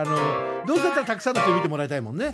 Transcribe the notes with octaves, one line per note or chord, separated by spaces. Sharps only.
D4
C3 E3 G3 A#3 C#4
C#4
A#2 G3 A#3 C#4